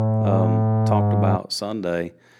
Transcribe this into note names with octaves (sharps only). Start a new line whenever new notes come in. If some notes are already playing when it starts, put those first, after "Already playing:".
Already playing: A2
G#2
A2
G#2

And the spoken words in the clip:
um, talked about Sunday,